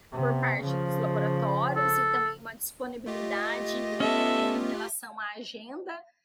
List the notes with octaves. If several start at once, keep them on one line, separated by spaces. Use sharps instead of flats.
C3 B3
C#3 F3
A4
A3 F4 G4 D#5
B3 C#4 A4 E5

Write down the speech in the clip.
Por parte dos laboratórios e também uma disponibilidade é, em relação à agenda,